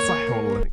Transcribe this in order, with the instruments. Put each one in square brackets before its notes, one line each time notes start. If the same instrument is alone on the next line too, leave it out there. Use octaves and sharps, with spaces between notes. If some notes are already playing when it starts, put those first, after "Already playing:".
Already playing: [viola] A#3 [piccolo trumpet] C#5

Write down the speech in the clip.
صح والله